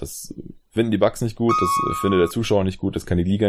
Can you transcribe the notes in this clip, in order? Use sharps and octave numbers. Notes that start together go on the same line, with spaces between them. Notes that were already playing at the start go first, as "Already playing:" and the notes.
C#6 D#6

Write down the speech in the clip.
Das finden die Bucks nicht gut, das findet der Zuschauer nicht gut, das kann die Liga